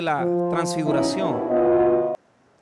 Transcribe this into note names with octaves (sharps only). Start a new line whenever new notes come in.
F3
G#2 B2 E3 C#4 D#4 E4
D#2 B2 D4 E4
D2 B2 B3 F4 D#5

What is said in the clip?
la transfiguración.